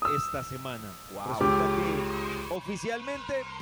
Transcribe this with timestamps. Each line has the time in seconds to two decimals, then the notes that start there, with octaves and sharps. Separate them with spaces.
0.02 D#6 E6
1.40 C#2 G4 D6